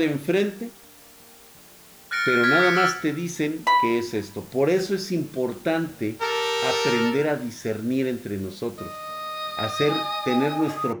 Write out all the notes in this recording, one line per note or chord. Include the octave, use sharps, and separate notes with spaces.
F6 F#6 A6 A#6 C#7 D7
F6
F6 G#6 A6 B6
D6 F#6 B6 C#7
D6 E6 F6 A6 D7
B5
G4 A4 A#4
D#5
G#5
D#6